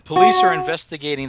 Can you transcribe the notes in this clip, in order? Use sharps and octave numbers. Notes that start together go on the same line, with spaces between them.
F#4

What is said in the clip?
police are investigating